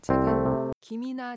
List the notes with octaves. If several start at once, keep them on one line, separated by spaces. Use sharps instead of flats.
C2 C4
A3
C3